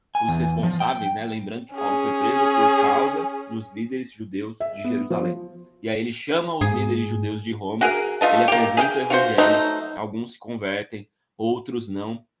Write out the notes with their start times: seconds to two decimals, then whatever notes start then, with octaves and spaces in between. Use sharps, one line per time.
0.15 G#5
0.28 E2
0.63 F3
0.80 G5
1.74 C#4 G#4
4.60 E5
4.84 B3
5.10 F3
6.61 G#2 G#4
7.81 F#4 G#4 A#4
8.21 A3 F4 D#5 A5
8.48 A#3 G4
8.77 G#4 F5 G5
9.10 F4 F#4 C5
9.38 F#3 A3 D#4 C5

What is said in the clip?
os responsáveis, né? Lembrando que Paulo foi preso por causa dos líderes judeus de Jerusalém. E aí ele chama os líderes judeus de Roma, ele apresenta o evangelho, alguns se convertem, outros não.